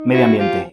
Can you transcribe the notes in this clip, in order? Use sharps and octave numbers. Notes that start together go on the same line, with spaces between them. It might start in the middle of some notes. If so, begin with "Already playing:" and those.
Already playing: D#4
E4 F#4
F3
F4 G4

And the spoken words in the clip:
Medio ambiente.